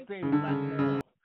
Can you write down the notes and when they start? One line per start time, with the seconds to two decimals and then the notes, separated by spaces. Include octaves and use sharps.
0.23 C#3
0.32 D3
0.48 C#3
0.79 C#3